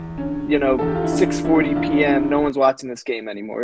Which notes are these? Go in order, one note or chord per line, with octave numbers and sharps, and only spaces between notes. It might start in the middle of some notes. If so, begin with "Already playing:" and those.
Already playing: E2
D3 C#4
D3
E2 A4
G4
F4
E4
E2 D4
E2 E4
D4
E4
E2 F4
C#4
D4
D3 E4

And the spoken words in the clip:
you know 6:40 p.m. no one's watching this game anymore.